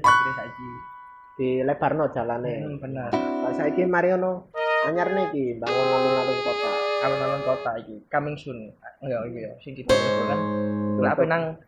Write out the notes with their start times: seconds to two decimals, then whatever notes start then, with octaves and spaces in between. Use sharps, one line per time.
0.04 B5 C#6 F#6
3.13 C4 D4 E4 F#4
4.56 A#4 D#5
4.96 G#4
5.66 C4 G#4
6.60 D5
9.89 G#2 C5 C#5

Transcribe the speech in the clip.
akhirnya saiki. Dilebarno jalane. Hmm, bener. Nah, Kalau saiki mari ono anyar nih iki bangun alun-alun kota. alun-alun kota iki coming soon ya iki ya sing ditutup ya kan Itu tapi nang